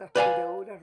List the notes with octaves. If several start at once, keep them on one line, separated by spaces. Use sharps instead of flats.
B4 D5 F5 G#5